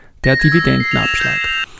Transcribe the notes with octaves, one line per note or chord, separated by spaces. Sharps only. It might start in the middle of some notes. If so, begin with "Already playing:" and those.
A#6
G#6
E6
C7
F7
E7
G6
F7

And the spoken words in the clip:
der Dividendenabschlag.